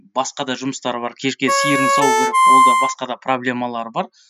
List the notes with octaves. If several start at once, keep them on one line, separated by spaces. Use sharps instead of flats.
C#5
A4
C6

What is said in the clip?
басқа да жұмыстары бар. Кешке сиырын сау керек ол да басқа да проблемалары бар.